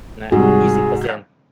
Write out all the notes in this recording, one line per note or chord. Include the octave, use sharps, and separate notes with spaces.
G#2 C3 G3 F#4 G#4